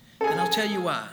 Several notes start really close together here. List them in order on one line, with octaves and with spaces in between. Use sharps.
A4 G#4 G#5